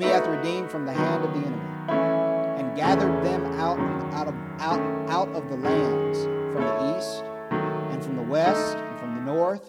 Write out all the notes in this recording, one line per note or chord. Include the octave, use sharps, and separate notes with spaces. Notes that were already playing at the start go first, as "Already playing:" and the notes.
A3 D#4 F#4 B4 E5
D#3 F#3 B3
E3 A3 C#4 E4
E2 C#3 E3 A3 C#4
F#2 D#3 F#3
D#3 A3 C#4
F#2 D#3 G#3 C#4
A3 E4 A4 C#5
D#3 F#3 A3
A3 D#4 A4 D#5